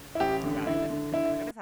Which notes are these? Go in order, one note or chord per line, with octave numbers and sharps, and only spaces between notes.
E4
A1 G4
D3
D3 E4
D3
D3 E4